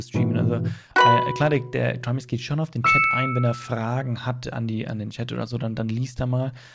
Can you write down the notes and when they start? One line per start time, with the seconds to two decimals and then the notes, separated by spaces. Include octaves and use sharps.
0.14 G#2 B2 E3
0.96 F#4 B4 B5
2.84 E6 C#7 D7 E7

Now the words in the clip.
streamen. Also äh, klar, der, der Trimax geht schon auf den Chat ein, wenn er Fragen hat an die, an den Chat oder so, dann, dann liest er mal.